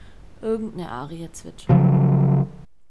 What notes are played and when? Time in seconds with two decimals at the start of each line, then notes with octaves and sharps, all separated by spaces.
1.69 C#3 F3 F#3